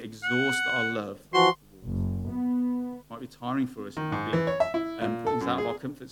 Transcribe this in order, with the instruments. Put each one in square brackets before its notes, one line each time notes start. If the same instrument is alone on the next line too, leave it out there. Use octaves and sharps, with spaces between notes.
[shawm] F#5
[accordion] E3 F3 F#4 [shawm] C6
[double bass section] F#1
B3
[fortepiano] D#3
G#2
E3
C#5
E5
E4
A#2
A4
F#2
G#4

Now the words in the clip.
exhaust our love towards? It might be tiring for us, it might be um, putting us out of our comfort